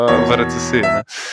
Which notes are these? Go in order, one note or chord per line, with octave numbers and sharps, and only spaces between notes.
E2 B2 A#3 C#5
E5